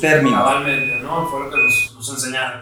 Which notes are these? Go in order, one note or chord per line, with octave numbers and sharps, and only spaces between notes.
C#6
D#7
B5
D#7